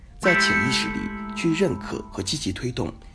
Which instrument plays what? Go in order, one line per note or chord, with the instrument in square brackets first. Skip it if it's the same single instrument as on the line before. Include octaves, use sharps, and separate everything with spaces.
[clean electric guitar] G#3 A3 E4 G4 A4